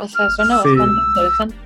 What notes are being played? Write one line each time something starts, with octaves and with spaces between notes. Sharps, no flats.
F6
F6
E6
D6
E6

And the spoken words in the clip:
o sea, suena Sí. bastante interesante.